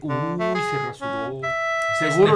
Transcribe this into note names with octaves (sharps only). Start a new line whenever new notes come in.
D3
A3
G#4
C#4
E5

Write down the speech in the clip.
uy, se rasuró. Seguro